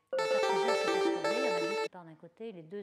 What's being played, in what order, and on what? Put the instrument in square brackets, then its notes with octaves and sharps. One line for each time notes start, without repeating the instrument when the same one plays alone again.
[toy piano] C5
[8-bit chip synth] A4
[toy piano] C5
[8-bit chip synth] G4
[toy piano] A#5
[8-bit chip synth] A4 [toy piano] D5
[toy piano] E4 [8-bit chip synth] G4
[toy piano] E4
[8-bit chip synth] A4 [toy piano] D5
[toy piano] D5
E4